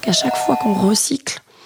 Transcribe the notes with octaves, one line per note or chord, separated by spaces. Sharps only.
E5
D#5
F#5
A#5
A5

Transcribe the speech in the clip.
qu'à chaque fois qu'on recycle,